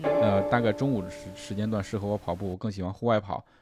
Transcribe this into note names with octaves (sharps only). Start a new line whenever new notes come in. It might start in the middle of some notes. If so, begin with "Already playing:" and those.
D4 F4 G#4 A4 D5